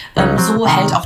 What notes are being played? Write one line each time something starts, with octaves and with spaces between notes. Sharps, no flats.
C#2 F#3 C#4 D#4
F#3 C4
C3 D#3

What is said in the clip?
ähm, so hält auch